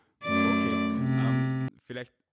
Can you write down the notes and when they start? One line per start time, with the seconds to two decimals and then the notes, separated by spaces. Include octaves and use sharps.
0.24 F#2 A3 D5
0.98 C3